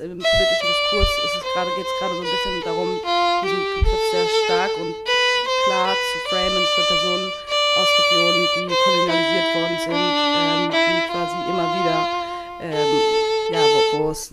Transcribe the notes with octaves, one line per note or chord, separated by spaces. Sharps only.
E5
D5
C5
C5
B4
A4
F4
G4
A4
B4
C5
B4
D5
D5
C5
E4
D4
E4
F4
A4
A4